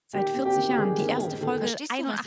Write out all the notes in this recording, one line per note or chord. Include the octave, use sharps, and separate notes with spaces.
D#3 G4
C4
G4
D#3
G4
D#3 G#4
D#3
D#3
D#3 A4